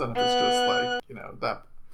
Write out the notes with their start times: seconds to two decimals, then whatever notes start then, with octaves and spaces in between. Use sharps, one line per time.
0.15 B3 F#6